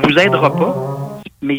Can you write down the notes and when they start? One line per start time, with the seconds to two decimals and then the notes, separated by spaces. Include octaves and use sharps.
0.23 C3
0.38 C#3
0.53 F3
0.63 F#3
0.74 C3
0.84 C#3
0.95 C#3
1.05 G#3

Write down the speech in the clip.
vous aidera pas, mais